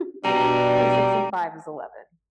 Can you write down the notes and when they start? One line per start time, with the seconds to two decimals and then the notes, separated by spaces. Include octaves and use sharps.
0.25 B2 G3 D4 A#5